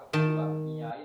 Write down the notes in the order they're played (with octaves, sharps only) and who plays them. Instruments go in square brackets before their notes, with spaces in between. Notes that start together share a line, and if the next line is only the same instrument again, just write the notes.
[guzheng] D#3 A5